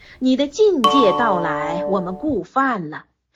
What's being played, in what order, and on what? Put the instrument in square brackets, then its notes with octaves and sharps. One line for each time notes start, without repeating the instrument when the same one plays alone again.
[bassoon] D3 [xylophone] C#6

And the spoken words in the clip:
你的境界到来，我们故犯了。